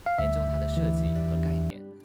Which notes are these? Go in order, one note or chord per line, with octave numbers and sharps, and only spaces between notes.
F5
D2 E5
D2
E3
E2
E2